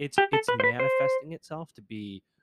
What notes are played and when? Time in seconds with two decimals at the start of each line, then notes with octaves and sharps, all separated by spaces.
0.18 G4
0.33 A4
0.48 B4
0.60 C5
0.64 B4
0.80 C5